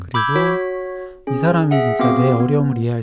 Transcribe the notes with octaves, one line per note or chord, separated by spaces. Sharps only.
B5 D6 E6 G6 G#6
F#4 C#5 B6
C#4 G#4
G#4 E5 F#5
B3 C4 F#4 G#4 F5 D6
B3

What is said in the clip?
그리고 이 사람이 진짜 내 어려움을 이해할